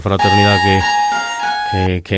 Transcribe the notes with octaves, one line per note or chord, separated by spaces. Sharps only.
G#5 A#5
G#5
G#5 A#5
F5
F#5 G#5